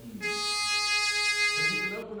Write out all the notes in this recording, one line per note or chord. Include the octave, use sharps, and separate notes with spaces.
G#4